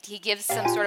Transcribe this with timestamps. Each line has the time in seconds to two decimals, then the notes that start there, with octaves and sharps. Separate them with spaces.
0.50 A#2 G4 F5
0.65 F4 G#5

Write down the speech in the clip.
he gives some sort